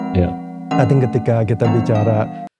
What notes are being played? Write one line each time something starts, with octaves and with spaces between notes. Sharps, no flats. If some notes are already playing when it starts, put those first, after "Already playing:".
Already playing: F3 G#3 C4 F#5
E3 A3 C#4 F#5
E3 G3 B3 D4 F#5
F5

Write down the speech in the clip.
Iya. I think ketika kita bicara